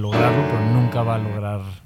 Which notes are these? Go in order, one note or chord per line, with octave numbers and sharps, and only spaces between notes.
F#2 D#3 F#3 A3 D4